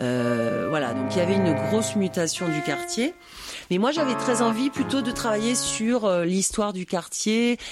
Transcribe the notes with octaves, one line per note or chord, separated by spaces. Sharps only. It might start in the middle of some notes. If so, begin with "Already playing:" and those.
D5
G#2 C3
F4
C#3 A3 C4 E4 D#6
F2 G#2
C#3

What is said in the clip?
Euh, voilà, donc il y avait une grosse mutation du quartier. Mais moi, j'avais très envie plutôt de travailler sur euh, l'histoire du quartier.